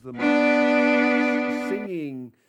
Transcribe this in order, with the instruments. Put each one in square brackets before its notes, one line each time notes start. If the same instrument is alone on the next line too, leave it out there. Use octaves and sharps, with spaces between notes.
[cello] B3 D4